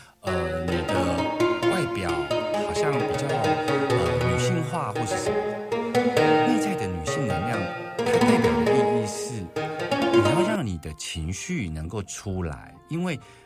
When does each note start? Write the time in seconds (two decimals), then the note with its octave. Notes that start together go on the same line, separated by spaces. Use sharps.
0.27 F#3
0.68 D#3
0.72 F3
0.89 D#4
0.95 C#4
1.18 D#4
1.40 F4
1.63 F4
2.09 F4
2.31 D#4
2.54 G#3
2.76 G#3
2.93 C#3
3.00 D#3
3.14 C#3
3.29 D#3
3.44 D#3
3.68 C#3
3.90 B2
4.06 B2
4.21 B2
4.96 D#3
5.11 F#3
5.26 G#3
5.72 A#3
5.95 B3
6.17 D#3
7.07 C#3
7.30 D#3
7.53 F3
7.99 A#3
8.06 B3
8.13 A#3
8.21 B3
8.28 A#3
8.44 A#3
8.66 G#3
9.56 D#3
9.79 F3
9.91 C#4
10.02 F4
10.13 F4
10.25 D#4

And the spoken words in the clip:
呃你的外表好像比较呃女性化或是什么的。内在的女性能量，它代表的意义是，你要让你的情绪能够出来，因为